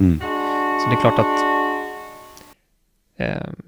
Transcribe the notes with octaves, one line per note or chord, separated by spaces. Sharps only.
G#3 D4 F#4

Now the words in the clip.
Mm. Så det är klart att eh,